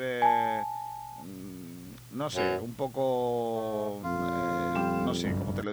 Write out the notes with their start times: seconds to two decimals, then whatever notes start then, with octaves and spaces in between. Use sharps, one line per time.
0.22 G#5 A5
2.35 F#2
3.55 A3
4.03 F2 F4
4.75 G3 G5 E7
5.24 G1 C2 F#2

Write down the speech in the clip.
eh, mm, no sé, un poco, eh, no sé, ¿cómo te lo